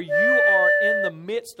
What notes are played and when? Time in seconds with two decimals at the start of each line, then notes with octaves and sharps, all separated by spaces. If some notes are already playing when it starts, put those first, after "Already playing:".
0.09 D5